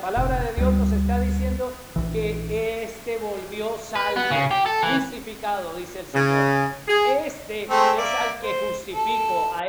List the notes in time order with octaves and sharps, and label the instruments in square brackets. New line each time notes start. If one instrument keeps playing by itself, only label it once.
[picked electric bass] F1 A#1
D2 G3
A#1 E3
[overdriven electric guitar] B4
B3
C#3
G4
A4
E3
[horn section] C#3
G#4
[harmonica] G#3 A3 C4
A#3 D5 E5
C5
A4